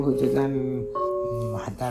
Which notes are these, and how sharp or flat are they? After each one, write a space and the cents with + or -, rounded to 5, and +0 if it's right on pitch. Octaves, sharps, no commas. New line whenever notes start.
G#4 -5 C5 +20
F#4 -5 D5 -30 C#6 -25